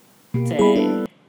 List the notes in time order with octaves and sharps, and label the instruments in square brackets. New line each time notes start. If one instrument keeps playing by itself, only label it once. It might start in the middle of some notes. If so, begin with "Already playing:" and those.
[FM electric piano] B2 [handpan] A#3 G4
[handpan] G3 B3 E4 [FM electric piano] G#4 B5
[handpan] B3 A4 B4 [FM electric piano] D4